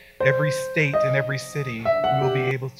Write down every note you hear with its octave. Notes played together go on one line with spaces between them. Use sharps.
C5
D#5
E5
F#5
G4